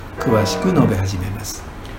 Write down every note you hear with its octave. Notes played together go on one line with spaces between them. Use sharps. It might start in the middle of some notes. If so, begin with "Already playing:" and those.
G4 A#4 B4 E5 G#5
F#2 C#4 F#5 G5 B5
D4 F#4 D#5
F1 D6 C#7 D7
G1 D#3 E5 A#5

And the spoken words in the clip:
詳しく述べ始めます